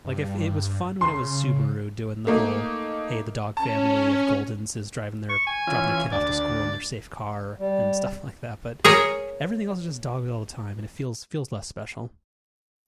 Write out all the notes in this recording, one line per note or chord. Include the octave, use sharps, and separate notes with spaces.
G2
C#3 C6
A3 A#3 D#4
C#4 A5
C#6
G#5
E3 C#4 F4
D2 D5
D5
G3
G#4 A#4 C#5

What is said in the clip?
Like if it was fun when it was Subaru doing the whole hey the dog family of Goldens is driving their dropping their kid off to school in their safe car and stuff like that, but everything else is just dogs all the time and it feels feels less special.